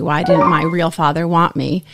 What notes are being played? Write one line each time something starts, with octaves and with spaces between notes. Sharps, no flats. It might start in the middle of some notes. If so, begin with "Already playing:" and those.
F#5
C#5
A#5
D6
C6